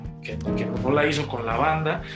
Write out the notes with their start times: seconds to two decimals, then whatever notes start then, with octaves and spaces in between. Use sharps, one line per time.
0.46 A#2 F#3 A3 D#4 E4 G#4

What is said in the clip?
que no, que no la hizo con la banda.